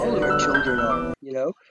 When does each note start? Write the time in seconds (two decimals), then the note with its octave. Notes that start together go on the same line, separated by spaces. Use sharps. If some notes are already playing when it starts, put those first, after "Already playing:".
Already playing: D3 G3 B3 F#4 B4
0.22 F#6
0.30 E6
0.42 F#6
0.54 G6
0.67 F#6
0.78 C3 E3 B3 E6
0.90 D6